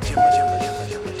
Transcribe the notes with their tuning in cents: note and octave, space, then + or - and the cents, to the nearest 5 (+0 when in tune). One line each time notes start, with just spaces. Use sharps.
F#5 -45